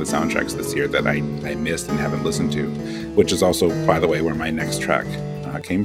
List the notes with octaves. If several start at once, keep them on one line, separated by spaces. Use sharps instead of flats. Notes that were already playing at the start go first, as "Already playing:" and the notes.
Already playing: F#2 C#3
E3 A3 A4
C#3
D2
F3
D2 G#3 G#4
D2
E3
E3
D#3 E3 D#4
E3
G2 D3 D4
D3